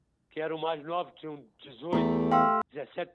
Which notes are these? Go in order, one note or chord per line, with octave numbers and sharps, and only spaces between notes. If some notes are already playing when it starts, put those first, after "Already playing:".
E2 A3 G4 A#5
F5 G5 C6 E6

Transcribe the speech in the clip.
que eram mais novos, tinham 18, 17